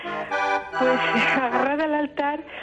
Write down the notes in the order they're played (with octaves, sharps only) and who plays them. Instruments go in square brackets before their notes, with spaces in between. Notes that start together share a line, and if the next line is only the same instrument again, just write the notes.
[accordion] D#3 G#3 F4
D4 G4 B4 G5 G#5 D6
E3 E4 G4 F#6
B2 E3 F#3 E4 F#4 G4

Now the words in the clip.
Pues agarrada al altar,